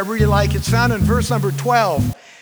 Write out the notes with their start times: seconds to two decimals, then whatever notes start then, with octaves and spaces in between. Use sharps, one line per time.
0.19 D#2 C#3 G#3
0.67 A#1 B2 F#3
1.00 A1 E2 D#3 G#3
1.29 C#3
1.97 G1 D2 A2 B3